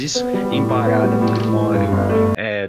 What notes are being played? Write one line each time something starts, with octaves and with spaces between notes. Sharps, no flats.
B3
G3
A2
A2
B3
G3
A2
A2
E3
G2
G1
A3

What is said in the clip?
isso, embaralha no grimório é,